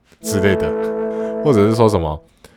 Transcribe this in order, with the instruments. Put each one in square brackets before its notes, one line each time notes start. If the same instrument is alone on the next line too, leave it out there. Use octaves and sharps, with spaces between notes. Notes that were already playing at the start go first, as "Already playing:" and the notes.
[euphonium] E3 [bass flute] A3